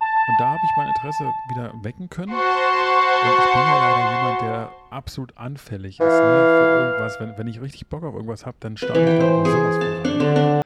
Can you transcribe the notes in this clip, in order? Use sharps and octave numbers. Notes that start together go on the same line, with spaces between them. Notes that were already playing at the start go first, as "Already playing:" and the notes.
A5
F#4 C5 A5 C6
E3 F5
B4
E3
G5
C5
G#4
A5
D4
D3
D4